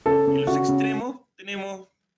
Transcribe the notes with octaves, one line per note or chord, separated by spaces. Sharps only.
C#3 A4
C#3
C#3 F#4
C#3